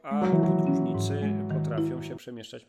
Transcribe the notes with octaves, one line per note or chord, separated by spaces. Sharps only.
G#3
F#3
E3
D#3 F#3
C#4
G#2
G#3
D#3
E4